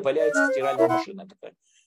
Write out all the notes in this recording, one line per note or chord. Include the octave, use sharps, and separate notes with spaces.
D5
C#4 D#5 F6 F#6
C5
F#5 D#6
E4 A#4 C#5 E5
E4 F#5 C6